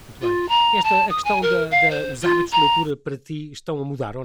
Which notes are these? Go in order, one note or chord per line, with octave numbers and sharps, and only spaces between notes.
F4
A#5
A5
D#6
G#5
A#4
F5
C5
F4
A#5